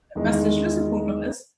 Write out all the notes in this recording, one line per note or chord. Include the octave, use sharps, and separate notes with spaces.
E2 D#3 G#3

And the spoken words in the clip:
was der Schlüsselpunkt noch ist?